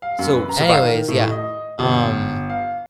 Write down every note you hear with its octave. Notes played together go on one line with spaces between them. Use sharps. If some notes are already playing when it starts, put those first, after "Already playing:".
F5
F#2
B4
A#5
F5
D#3
A2
D#5
G1
F5